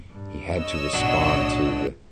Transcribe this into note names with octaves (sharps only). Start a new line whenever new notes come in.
G2
C#5 D#5 E6
B1 A2 D4 F#4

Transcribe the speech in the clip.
he had to respond to the,